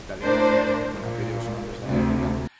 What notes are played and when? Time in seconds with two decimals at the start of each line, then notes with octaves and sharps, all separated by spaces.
0.22 A2 D4 A#4 C5
0.98 A#2
1.84 D2 C3